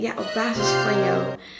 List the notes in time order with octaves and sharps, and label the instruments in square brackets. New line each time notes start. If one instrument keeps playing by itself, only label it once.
[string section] D#5 E5 F#6
[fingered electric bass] C3 [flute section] D4 F4 C5 [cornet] G4 [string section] C6 F6 G6
[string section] A#4 C5 [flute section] C#5 D#5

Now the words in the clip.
Ja, op basis van jouw